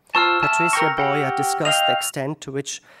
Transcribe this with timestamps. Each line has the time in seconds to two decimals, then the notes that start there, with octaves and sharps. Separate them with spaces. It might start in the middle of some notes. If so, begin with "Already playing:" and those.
0.15 F4 C5 A5 C#6 E6 F6
0.43 E5 A5
0.73 A#4 G5 C#6 A#6
0.98 G4 F#5 G5
1.65 D#5 F5 G5 F7